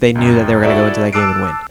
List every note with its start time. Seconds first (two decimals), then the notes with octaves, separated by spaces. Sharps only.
0.15 C#2 F#2
0.63 E4 F#4 G#4 A4 D5 E5
1.13 A5 D6 E6 F#6 C7 D7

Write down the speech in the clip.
They knew that they were going to go into that game and win.